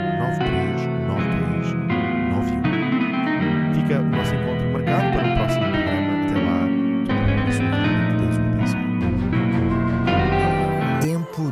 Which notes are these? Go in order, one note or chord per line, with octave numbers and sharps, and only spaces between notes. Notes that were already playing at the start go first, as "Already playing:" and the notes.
Already playing: F#2 D#3 F#3 F4
C3 E3 A3 F#4
F2 C3 E3 G#3
A2 F#3 B3 F4
C#3 F#3 A3 D#4
E4
B3
C4
B3
C4
D#4
F#2 D#3 G3 A#3
E2 B2 G#3 B3
C3 F3 A3 F4
G4
F#4
E4
F4
E4
E4
G2 E3 G3 E4
D#4
D4
A2 F#3 A#3 C#4
G#2 E3 G#3 B3 C4
C#4
C4
B3
C4
D4
A#2 F3 A3 D#4
A2 F#3 B3
B2 F#3 A#3 E4
F#2 D#3 G3 B3 F4
F#4
G4
C3 E3 A3